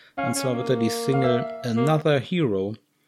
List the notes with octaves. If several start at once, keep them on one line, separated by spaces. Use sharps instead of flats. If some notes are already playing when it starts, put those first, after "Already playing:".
C#4 F5
C#4
A#3
F5
E5
A#3